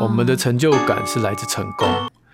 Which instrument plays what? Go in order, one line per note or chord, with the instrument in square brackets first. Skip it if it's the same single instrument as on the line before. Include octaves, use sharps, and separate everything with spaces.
[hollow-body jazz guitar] D4 F#4 G#4 [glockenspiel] G#5 D6 C#7
[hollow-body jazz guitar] B3 A4 A#4 [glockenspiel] C#6 G7